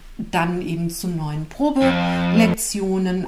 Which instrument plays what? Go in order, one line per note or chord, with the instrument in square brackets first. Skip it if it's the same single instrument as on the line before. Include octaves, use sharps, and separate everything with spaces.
[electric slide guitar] F2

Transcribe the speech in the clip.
dann eben zu neuen Probelektionen.